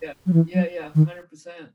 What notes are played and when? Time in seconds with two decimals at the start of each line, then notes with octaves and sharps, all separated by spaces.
0.26 F#3
0.33 E3
0.54 F#3
0.95 D#3